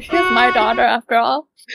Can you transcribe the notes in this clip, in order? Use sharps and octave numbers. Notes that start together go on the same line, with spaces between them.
F#4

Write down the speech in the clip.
She is my daughter after all.